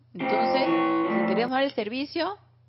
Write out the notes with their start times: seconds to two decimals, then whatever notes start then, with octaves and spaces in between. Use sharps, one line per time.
0.20 C3 F3 C4 G4
0.62 E3 C#5
1.04 F3 G3 A3